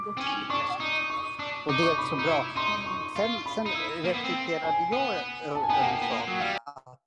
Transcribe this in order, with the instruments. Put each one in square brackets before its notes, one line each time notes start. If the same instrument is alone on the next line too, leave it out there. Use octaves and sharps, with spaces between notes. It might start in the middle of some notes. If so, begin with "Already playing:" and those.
Already playing: [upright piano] D6
[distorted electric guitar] C4
C#4
[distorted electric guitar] D4 [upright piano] C#6
[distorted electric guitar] D#4
[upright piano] C#6
[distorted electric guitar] D4
[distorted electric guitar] D#4 [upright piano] D6
[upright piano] C#6
B5
[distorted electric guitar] D#4
E4
[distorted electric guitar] D#4 [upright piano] C6
[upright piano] C#6
[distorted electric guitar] F4
[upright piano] B5
[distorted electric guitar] D#4
E4
A#3
B3
C4
[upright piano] G#5
[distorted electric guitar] B3
[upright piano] A5
G#5
[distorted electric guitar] B3 [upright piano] G5
[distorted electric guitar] A#3 [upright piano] F#5
[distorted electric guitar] B3
A#3
F#3
[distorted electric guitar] G3 [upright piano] F5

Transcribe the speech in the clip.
går till. Och det är så bra. Sen, sen reflekterade jag över en sak, att